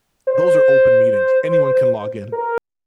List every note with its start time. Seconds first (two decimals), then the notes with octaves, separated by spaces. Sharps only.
0.27 C5
2.32 A#4